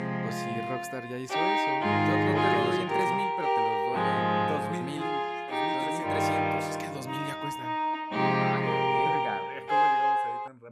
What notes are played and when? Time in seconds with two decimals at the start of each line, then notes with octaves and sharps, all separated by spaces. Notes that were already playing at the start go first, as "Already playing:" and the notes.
Already playing: C3 F3 G#3
0.25 F4
1.29 D#4 G4
1.82 G#2 D#3 G#3 F4 G#4
2.34 F4 G#4
2.88 G4 A#4
3.39 G4 A#4
3.92 G#2 F3 G#3
4.97 F4 G#4
5.49 D#4 G4
6.02 G2 D#3 G3 F4
7.07 D#4
7.60 D#4
8.12 C3 F3 G#3 D#4 G4
8.64 G4 A#4
9.69 G#4 C5